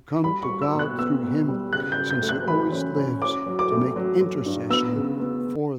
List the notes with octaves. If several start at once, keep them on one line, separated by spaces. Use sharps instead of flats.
G3 B5
C#6
G3
E6
B2
F#6
B3 E6
B3
G3
C#3 F#6
G6
C#3
G6
A3
F#6
E3 B5
C#4
C#4
C#4 D6
F#3
D6
A3
F#3
F#3
G2
B3 E6
C#3
B3